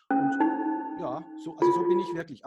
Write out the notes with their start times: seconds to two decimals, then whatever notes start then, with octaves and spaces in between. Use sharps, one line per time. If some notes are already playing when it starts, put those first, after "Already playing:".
0.11 C#4
0.40 D#4
1.62 F4